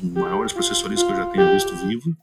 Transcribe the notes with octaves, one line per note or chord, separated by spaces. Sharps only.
G4
F4
F4
G4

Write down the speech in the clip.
maiores professores que eu já tenha visto vivo.